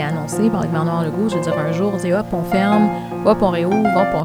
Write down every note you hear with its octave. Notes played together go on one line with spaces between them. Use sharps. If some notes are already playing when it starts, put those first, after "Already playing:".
Already playing: A#2 D#3 F3 F5
A#2
F3
A#2
F3
A#2
F3
A#2 C5
C5
F3 D5
A#2
F3
A#2
F3
A#2 F5
F3 G#5
A#2
F3
A#2
F3
C3 G5
F5
F3
D5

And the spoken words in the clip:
annoncé par le gouvernement Legault, je veux dire, un jour, hop, on ferme, hop, on réouvre, hop, on